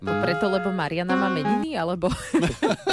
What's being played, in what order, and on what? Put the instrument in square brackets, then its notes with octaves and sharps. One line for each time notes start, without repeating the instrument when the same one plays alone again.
[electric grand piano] G#4 [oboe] F5
[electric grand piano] C4 [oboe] F#4
[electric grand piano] G#3 [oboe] G#5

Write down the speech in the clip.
To preto, lebo Mariana má meniny, alebo...